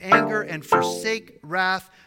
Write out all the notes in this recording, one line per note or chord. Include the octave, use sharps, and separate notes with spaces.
D3 G3 A#3 D4 E5
A2 F3 C4 A4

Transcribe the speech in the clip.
anger and forsake wrath.